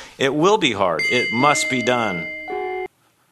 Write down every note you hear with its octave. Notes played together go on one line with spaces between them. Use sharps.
C7 F#7
D#4 D#5
F#4 G#4 F#5